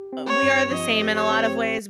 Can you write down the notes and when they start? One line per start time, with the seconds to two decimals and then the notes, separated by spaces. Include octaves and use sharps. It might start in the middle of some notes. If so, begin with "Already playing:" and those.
Already playing: G4
0.13 C4
0.27 C#5
0.43 G2
0.71 F3 D#5
1.01 G4
1.16 C#5
1.30 C4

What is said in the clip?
we are the same in a lot of ways.